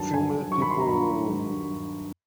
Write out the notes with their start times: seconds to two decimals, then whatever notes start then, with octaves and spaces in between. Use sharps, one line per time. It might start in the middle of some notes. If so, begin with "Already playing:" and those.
Already playing: G2 D#3 F#3 A5
0.14 G2 G#5
0.51 D#3 F#3 C#6
0.62 B5
0.71 C6
0.80 A#5
0.88 G2 B5
1.26 D#3 F#3
1.63 G2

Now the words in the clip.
filme tipo.